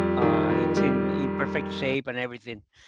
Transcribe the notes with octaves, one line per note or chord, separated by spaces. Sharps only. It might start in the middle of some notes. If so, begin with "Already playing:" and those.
Already playing: F2 G3
D#3
F2
G3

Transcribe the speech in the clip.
Uh, yeah, it's in, in perfect shape and everything.